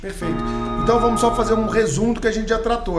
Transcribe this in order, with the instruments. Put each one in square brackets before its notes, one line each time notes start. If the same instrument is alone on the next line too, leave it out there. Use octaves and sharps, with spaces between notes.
[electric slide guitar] A#2 [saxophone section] G#3 D#4 F4 [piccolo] D#6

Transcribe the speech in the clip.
Perfeito. Então vamos só fazer um resumo do que a gente já tratou.